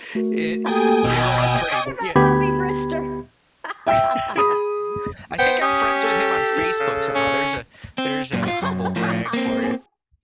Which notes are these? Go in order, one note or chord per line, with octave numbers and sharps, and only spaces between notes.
A3 F#4 A#4
A#3 G4 A4 G5 G#5 D#6
G#1 B2 B3 D#5 E6
D2 B3 G4 B5 G#6
E5 G5 E6
G#4 B5 D#6
B3 C5 G5
C#4 G4 D#6
A4
C#3
C#4
C4
F#2 A#2
F4
F#2
A2 F3
A#3 C4